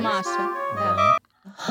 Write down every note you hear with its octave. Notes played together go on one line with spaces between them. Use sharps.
C#5
F4 G4
C#5
D#5
D#5 E5 D6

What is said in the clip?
Маша. Да.